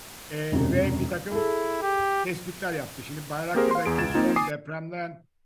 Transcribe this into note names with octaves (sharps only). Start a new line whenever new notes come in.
E1 F#2 C3
E4 G#4 A4
G4
A#3 C4 G4 G#4 A#4 C5
F5 C6
E2 G#4 D7
C#2 G#6 A6 E7
A#3 C4 D#4 F4
G#5 D6 D#6 C7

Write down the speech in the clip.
Ee, ve bir takım tespitler yaptı. Şimdi Bayraklı'daki son depremden